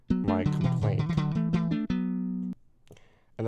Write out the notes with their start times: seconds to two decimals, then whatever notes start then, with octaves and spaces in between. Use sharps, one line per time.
0.10 F#3 B3
0.28 A3 D4
0.45 D3 F#3
0.63 B2 E3
0.81 A2 D3
0.99 D3
1.09 E3
1.17 D3 F#3
1.35 E3 A3
1.53 E3 A3
1.71 A3 D4
1.90 F#3 B3